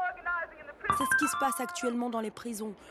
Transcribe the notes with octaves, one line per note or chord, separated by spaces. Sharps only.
D6
C6
G6
E6
D6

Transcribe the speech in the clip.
C'est ce qui se passe actuellement dans les prisons.